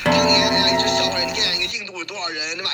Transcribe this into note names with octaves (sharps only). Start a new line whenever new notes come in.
F2 B2 D5 E5 A#5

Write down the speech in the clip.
当年哎呀一直笑话人，你看一个印度有多少人，对吧？